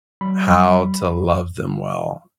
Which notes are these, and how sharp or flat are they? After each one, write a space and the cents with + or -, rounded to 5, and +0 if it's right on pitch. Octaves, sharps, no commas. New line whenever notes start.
F#3 +45 B5 +0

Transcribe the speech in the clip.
how to love them well.